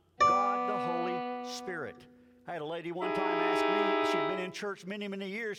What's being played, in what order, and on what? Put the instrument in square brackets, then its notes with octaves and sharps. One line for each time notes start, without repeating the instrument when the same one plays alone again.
[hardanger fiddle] B3 [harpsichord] D5
[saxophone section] D#4 E4 G4 G#4